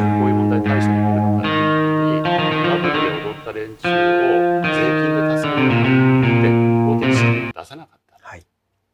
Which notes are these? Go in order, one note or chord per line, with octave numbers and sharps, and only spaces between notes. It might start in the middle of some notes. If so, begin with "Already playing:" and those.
Already playing: G#2
G#2
D#3
F3
D#3
D#3
F3
D3
D#3
F3
D#3
D3
C3
A#2
C3
A#2
C3
A#2